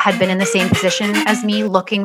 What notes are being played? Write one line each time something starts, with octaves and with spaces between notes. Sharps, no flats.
A#3
G3
A#4
A#3
G#4
C5
G#4
D#4
B3
C5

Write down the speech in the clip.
had been in the same position as me, looking